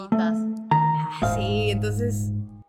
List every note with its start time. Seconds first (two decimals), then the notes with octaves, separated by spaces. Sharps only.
0.12 A3
0.71 D#3 A#5
1.22 D#1 G#2 F5